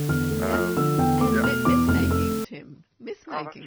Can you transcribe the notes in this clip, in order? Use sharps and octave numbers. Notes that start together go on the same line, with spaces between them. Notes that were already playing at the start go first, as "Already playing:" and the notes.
Already playing: D3
E2 F6
A3
F3 F6
D3 E6
E2 G5
A3 D6
B2 F6
E2 D6
F1 F6
A3 E6